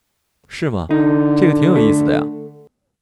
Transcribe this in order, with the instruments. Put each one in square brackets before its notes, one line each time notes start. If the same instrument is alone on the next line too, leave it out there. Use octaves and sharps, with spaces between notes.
[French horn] D3 [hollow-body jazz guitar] D#4
[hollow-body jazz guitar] A3